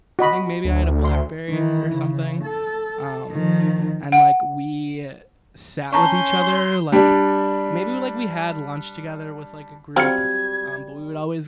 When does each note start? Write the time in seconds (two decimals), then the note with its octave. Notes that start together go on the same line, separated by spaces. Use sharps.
0.19 F#4 D#5 B5
0.65 D2
1.04 C6
1.50 D#3 E3
1.95 C#3
2.44 A4
3.31 D#3 F3
4.12 F#5
5.93 C#4 A5 A#5 C6 C#6 G6
6.92 G3 D4
9.96 F#3 G3 C4 F4 G5 F6 G#6 C#7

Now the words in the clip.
I think maybe I had a BlackBerry or something. Um, and like we sat with each other like maybe like we had lunch together with like a group um, but we would always